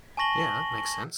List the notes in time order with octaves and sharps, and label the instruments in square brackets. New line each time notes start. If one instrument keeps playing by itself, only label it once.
[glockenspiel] G#5 A5 C#6 A#6 F#7 G7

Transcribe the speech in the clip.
Yeah, that makes sense.